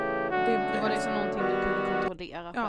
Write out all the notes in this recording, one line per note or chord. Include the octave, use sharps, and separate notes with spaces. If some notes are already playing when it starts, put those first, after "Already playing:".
Already playing: C#3 E3 A3 G4
D3 F#3 A3 C#4 F#4
F#4
D#3 G3 B3 F#4